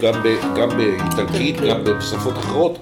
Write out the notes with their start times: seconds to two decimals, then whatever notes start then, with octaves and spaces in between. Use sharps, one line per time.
0.12 G3 D#4
0.41 B3 C#4
0.70 G3 D#4
0.99 E2 G4
1.28 E3
1.57 C#3
1.86 G#2 D#4
2.14 G#2
2.29 E4
2.44 G3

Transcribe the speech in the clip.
גם, ב, גם באיטלקית, כן, גם. בשפות אחרות,